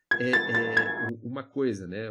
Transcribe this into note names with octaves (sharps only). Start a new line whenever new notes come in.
G#6
A6
A6
G#6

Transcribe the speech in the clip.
é, é, uma coisa, né?